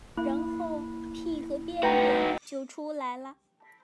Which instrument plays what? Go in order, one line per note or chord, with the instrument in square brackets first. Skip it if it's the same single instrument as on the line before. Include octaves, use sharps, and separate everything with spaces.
[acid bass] A#3 [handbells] E4
[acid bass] A3 [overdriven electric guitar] D#4 F#4 [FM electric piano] B4 G5 A#5